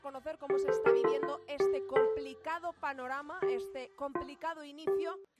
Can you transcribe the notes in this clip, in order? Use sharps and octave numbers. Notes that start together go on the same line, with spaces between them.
G4
A4 C5
G4 A#4
F4 A4
F4
G4
A4 C5
G4
F4
G4